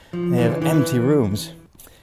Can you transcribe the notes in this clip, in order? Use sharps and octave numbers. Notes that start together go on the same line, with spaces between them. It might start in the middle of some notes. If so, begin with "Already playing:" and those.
F3
E3
D3
E3
E3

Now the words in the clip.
And they have empty rooms.